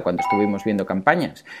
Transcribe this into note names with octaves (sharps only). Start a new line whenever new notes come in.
G5
B5
G5